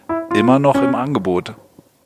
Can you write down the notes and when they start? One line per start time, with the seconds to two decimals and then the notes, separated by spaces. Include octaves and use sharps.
0.09 E4
0.31 F4
0.74 C#4